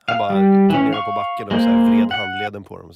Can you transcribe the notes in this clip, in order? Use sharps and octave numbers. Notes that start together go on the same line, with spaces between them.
F5
G3
E3 C#4
F5 C#6
G#3 A#3 C5
F#5